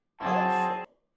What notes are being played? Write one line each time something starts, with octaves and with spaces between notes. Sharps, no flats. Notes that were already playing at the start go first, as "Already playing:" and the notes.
F#3 C4 D4 E4 G#4 A5